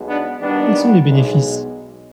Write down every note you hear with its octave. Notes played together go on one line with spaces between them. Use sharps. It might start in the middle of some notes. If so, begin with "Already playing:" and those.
Already playing: B1 B2 G#3
B3 D4
D#2 D#3 G3 B3 D4
B1 B2 G#3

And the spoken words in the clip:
Quels sont les bénéfices?